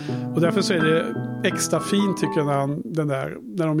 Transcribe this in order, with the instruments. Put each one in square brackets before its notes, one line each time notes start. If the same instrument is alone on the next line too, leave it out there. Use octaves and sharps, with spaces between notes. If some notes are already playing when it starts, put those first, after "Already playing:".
Already playing: [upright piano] D3
B2
A3
A3 E6 G6
B2
E3 E6 G6
C#6 E6
G3
B5 D6
G3 A5 C#6